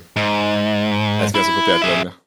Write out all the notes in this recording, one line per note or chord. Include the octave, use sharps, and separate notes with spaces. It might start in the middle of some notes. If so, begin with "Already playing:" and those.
G#2
E4
G#4 E5